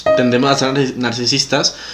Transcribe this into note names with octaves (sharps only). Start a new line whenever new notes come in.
D#5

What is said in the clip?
tendemos a ser narcisistas